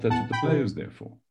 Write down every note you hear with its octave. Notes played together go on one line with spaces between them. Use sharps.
E2 F#5 A5
G5 B5
C3 E3